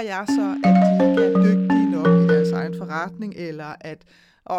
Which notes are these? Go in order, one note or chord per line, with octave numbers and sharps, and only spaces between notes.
C#4
F#3 F5
F5
D#5
C#4 C5
A#4
F#3
C#4
F3 A#4
A#4